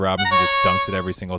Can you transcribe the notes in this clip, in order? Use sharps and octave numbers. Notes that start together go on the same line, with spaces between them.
F#5
A#5
C#5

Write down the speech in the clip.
Robinson just dunks it every single